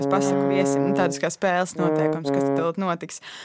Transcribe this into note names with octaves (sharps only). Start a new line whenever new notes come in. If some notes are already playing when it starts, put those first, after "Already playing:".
Already playing: C#3
D#3
C#3